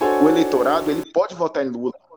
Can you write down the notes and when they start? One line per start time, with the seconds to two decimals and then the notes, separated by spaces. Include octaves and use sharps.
0.01 D4 F#4 A4 C5 C#5 G#5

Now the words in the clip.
o eleitorado ele pode votar em Lula